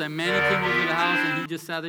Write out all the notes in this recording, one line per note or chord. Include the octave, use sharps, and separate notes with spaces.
E2 D3 A#4 D5
B3 F4 G4 A#4 E5
C4 D4 E4 C5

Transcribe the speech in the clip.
And Manny came over the house and he just sat there.